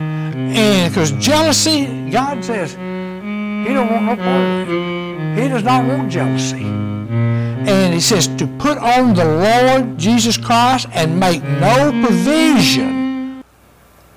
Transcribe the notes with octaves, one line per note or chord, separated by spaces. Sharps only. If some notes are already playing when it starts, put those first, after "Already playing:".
Already playing: D#3
C3
G#2
C3
F#3
F#3
G#3
F#3
F3
D#3
C3
C3
G#2
A#2
C3
C3
A#2
C3
A#2
C3
C#3
A#3
C4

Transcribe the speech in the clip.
And because jealousy, God says, He don't want no part of that. He does not want jealousy. And He says to put on the Lord Jesus Christ and make no provision.